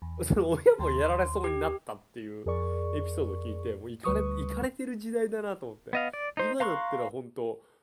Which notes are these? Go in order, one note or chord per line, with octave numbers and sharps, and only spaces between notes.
E2
D#2 C6
G4
F2 G#4 A#4 D5 C#6
D2 G3 B4 C#6 D#6
B3 D#5 F5
D5
D#4 C5
F5 A#5 C6 C#6 F#6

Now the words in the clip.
その親もやられそうになったっていうエピソードを聞いて、もういかれ、いかれてる時代だなと思って。今だったら本当